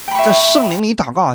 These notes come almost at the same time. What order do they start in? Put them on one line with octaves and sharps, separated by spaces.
G5 B5 C#6 E5